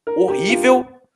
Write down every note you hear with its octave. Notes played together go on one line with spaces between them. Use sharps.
A#4
G4
F4